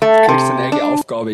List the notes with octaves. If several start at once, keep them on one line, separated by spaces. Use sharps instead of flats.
A3
C3
D4